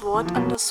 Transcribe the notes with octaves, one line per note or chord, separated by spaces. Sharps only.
E3
F3
B2 F#3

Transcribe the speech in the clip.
Wort an das